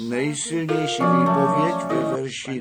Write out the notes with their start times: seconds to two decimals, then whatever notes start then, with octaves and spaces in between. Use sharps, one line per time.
0.69 F4 A4 A#4 F5
1.00 F3 C#4 F#4 D5
1.26 F#3 A3
1.90 D#3 E4 A4 D#5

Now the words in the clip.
nejsilnější výpověď ve verši